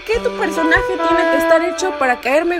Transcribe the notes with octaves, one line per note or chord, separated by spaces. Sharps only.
G3
B4
E4
D4